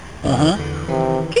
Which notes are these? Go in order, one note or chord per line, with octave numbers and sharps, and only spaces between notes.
F1 F2 A2
E2 D3
C3 D#3 E3